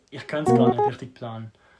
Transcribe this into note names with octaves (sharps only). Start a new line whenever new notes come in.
B2 A#3 F#4
F#4
G#4